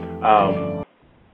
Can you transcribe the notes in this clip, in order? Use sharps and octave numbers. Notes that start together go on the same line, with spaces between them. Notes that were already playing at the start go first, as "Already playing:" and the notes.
Already playing: F2 E3 A3 G4
G1 G2 F3 A3 C#4 D5
D5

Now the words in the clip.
Um,